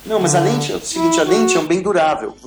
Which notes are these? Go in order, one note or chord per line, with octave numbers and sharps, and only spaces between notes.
D3
E4
F#4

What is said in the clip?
Não, mas a lente é o seguinte, a lente é um bem durável.